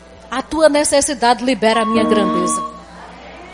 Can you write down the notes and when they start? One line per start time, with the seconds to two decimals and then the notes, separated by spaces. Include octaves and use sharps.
1.73 C#6
1.94 A#3 D#4